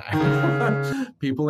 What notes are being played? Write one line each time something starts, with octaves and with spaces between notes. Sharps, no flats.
D#3
C#3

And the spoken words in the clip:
out. People